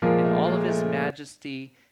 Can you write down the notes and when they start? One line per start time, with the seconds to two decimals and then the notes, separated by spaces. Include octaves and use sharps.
0.02 A#2 F3 G#3 A#3
0.24 A3
0.47 G#3
0.68 A3